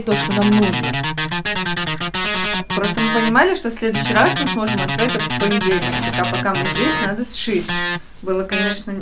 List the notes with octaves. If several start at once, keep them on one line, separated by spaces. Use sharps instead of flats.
C#3
D#3
B2
B2
B2
A#2
B2
B2
C#3
D#3
D#3
F3
G#3
F#3
F3
F3
D#3
F3
F#3
G#3
F#3
G#3
F#3
F#3
F3
D#3
C#3
B2
B2
C#3
F3
F#3
B2
C#3
C#3
D#3
F3
D#3
B2
F3
A#3
F#3
F3
B2
B2
A#2
B2
A#2
B2
C#3
D#3
D#3
F3
G#3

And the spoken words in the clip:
то, что нам нужно. Просто мы понимали, что в следующий раз мы сможем отправить только в понедельник, пока пока мы здесь, надо сшить. Было, конечно,